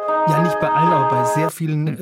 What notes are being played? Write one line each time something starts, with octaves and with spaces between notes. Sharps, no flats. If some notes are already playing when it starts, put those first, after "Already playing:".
Already playing: G#4 C5 D#5
D#4
G#4 C5 D#5
D#4
G#4 C5 D#5
G#3